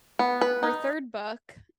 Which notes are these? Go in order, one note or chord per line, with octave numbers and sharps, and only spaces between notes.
B3
B4
D#4